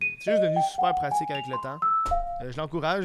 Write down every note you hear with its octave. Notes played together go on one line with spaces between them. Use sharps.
D#7
D#5
G5
F#5
G#5
F7
C6
E6
F5